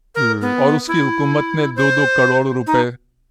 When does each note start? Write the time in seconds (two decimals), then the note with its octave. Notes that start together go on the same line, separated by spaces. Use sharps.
0.15 A#4
0.41 B3
0.88 E4
1.76 C5
2.67 D#4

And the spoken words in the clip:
हम्म। और उसकी हुकूमत ने दो दो करोड़ रुपए